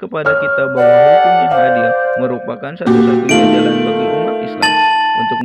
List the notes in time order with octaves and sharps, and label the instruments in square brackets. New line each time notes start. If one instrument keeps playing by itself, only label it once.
[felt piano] C#5 F6
[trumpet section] G4 A4 F#5 [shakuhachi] D5
[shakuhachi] C5 [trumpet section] D5 [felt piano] F5
[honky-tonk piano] A#2 F#4 G4
[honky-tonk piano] D#3 A3 F4 [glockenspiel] D7 F#7
[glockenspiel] A5 A6 F#7